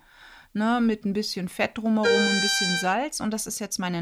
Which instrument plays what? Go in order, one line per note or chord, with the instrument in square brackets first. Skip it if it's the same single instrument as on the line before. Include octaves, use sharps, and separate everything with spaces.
[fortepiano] A#4 [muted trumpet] G5